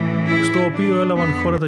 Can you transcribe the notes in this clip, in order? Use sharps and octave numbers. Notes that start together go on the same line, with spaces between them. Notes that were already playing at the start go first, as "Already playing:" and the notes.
Already playing: A2 E3
E4
D4
F2 D3 B3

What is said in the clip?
στο οποίο έλαβαν χώρα τα